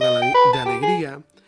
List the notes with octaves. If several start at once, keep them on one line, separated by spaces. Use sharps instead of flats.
D#5
G5
B4
A5
G4
G#4